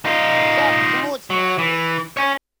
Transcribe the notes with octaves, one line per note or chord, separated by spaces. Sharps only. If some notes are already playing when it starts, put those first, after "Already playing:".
D#4 F4
F#3
E3
C#5 G#5